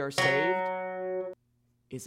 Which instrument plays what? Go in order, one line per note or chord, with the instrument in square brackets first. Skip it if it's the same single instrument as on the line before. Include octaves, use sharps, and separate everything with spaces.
[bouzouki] F#3